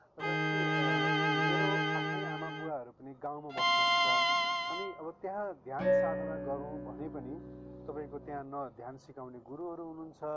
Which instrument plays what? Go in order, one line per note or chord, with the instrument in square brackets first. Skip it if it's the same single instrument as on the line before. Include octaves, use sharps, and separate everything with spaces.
[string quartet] D#3 G#4 G6
[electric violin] F5 C6
[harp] B1 D4 C#5 A5 A#6